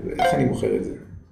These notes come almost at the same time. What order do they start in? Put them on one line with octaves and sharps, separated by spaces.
F#5 F5 C5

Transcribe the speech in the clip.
איך אני מוכר את זה?